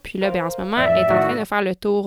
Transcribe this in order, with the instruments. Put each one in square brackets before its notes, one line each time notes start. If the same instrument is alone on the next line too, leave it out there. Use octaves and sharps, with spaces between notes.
[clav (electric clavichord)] A#4 C5 F5
[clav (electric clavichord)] A1 F2 [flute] D5 [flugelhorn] E5
[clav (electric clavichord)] A2 D#3 A3 [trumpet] F#4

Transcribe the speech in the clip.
Puis là, ben, en ce moment, elle est en train de faire le tour.